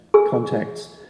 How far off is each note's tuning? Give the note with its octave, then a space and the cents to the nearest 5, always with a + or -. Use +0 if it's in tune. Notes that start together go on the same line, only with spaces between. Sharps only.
G#4 +0 G#5 +0